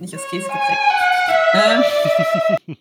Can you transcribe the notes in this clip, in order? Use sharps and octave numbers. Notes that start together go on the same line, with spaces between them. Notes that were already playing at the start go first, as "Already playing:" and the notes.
C#5
G#5
F#5
E5
D5
E5